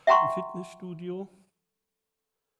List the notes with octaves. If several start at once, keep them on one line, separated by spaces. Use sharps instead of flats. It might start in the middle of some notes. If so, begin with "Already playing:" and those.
E5 F#5 G5 A#5 C6 C#6